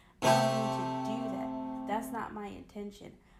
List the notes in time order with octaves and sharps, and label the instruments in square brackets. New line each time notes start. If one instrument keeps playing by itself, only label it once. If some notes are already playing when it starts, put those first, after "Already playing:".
[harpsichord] C3 A3 G4